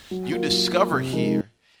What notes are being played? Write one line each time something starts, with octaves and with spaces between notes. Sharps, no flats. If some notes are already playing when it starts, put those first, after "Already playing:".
F#3
A#3 F4
F#3
A#3 F4
C3
F3 G#3 D#4 A#4